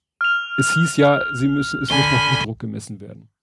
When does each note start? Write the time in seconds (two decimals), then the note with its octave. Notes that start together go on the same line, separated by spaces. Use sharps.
0.21 F6 F7
1.89 D3 G#5 B5 G7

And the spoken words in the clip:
es hieß ja, sie müssen, es muss noch Blutdruck gemessen werden.